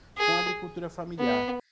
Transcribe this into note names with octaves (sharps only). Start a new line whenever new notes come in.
G#4
B3